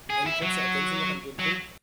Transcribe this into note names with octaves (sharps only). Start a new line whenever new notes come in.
G#4
E4
F#3
F#3